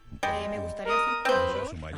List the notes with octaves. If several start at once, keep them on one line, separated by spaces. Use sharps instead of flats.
G3 G#3
A#4 D#6
C4 B4 C5